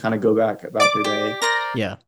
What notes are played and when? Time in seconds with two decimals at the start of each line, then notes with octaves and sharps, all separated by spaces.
0.80 D5 D6
1.04 G4
1.42 A#4 C5 D5 A#6